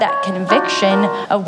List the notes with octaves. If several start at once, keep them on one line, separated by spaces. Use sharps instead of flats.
C#5
D4 D#4 F4 F#4
A#4 D5 A5